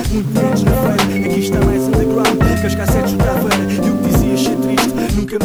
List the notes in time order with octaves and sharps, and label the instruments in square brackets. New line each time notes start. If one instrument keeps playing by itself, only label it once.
[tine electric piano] C#3 A3
G4 C#7
A4
F2 G#3 E5 E6 A#6
C#5 G6
G#3 B3 C#4 F#4 D5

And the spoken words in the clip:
muito menos na feira Aqui está mais underground, que as cassetes do Taveira E o que dizias ser triste, nunca